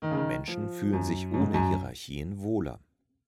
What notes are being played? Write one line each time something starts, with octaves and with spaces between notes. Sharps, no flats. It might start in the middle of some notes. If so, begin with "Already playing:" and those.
D#3
C#3
D#3
F3
F#2
F#2
G#2
F#2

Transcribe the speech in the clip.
Menschen fühlen sich ohne Hierarchien wohler.